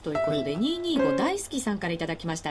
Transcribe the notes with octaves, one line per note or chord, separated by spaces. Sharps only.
E5
C#4 C5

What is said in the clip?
ということで、はい、225大好きさんからいただきました。